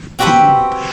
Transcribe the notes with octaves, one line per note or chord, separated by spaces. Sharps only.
C4 F#4 G4 A4 B4